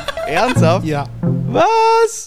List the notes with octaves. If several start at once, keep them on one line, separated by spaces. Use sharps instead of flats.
E5
F5
A#2 F3 C#5
C3 F3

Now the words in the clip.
Ernsthaft? Ja. Was?